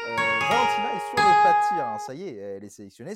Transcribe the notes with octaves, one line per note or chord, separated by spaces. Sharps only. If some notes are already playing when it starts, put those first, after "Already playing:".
Already playing: A#4
C#5
G#4
A#4
G#4